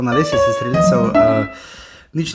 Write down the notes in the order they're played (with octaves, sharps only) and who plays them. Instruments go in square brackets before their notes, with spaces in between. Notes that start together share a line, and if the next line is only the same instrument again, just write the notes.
[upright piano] D5
C#5
[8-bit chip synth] E3 [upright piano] D#5
[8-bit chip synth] F#3
G3
G#3
[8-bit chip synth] D4 [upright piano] E5
[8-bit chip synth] C#4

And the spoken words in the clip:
na lesici streljcev uh, nič